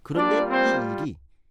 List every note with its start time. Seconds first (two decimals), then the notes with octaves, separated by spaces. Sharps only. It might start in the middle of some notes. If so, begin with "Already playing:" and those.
0.14 G3 A#3 D4 F4 D5
0.50 C4 C5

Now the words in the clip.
그런데 이 일이